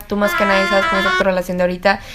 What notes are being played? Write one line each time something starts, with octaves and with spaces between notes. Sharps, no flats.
F4
E4
F4
F4
E4
F4
F#4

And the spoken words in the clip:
Tú más que nadie sabes cómo está tu relación de ahorita.